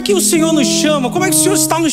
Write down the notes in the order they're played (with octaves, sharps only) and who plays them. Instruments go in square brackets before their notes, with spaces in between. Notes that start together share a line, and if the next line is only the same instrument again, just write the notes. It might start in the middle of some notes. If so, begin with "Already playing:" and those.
Already playing: [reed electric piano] B3
G#3
[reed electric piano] E3 [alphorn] E4
[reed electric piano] G#3
E3
[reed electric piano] C#3 [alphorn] D#4
[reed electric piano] C#3
C#3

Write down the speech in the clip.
que o Senhor nos chama? Como é que o Senhor está nos